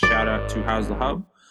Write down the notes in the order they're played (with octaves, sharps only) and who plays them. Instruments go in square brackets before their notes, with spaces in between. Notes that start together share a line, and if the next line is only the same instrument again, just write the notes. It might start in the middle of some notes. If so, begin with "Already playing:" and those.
[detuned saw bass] G#1 [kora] D5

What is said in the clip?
Shout out to House the Hub.